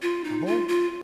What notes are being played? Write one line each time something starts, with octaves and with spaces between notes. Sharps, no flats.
F4
D#4
F4
F4